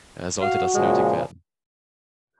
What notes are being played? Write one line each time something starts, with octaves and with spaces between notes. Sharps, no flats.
F#4 F5
A#2 C#3 F3 G#3